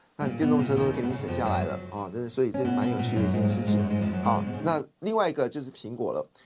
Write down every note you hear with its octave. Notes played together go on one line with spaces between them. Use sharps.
G#3
A#2 A#3
B2 B3
A#2 A#3
D#2 D#3
C#3
B2
C#3
F2 F3
F#2 F#3
C#4
B2 B3
B2 B3
A#2 A#3
F#2 F#3
G#2 G#3
G#3
A#2 A#3
G#2 G#3
F#2 F#3
G#2 G#3
F2 F3
F#2 F#3
G#2 G#3
C#3
B2
C#3
D#3